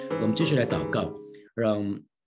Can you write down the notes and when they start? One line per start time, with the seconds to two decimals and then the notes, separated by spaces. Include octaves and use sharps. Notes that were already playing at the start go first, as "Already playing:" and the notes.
Already playing: C#3 C4
0.10 G#2 E3
0.40 A2 G3
0.70 G#2 E3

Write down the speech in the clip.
我们继续来祷告，让